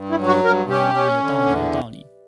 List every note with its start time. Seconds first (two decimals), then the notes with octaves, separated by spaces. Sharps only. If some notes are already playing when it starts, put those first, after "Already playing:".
Already playing: G2
0.11 E4
0.19 F#3
0.27 F#4
0.44 G2 A#4
0.70 C#4 G4
0.95 C#4
1.20 D3
1.46 E2